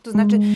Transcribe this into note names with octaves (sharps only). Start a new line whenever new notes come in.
G#3